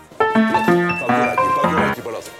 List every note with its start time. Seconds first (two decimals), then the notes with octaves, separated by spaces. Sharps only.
0.20 A4
0.35 A3
0.54 A5
0.68 F3
0.89 E7
1.09 B2
1.24 D7
1.38 C5
1.64 F2
1.77 C#2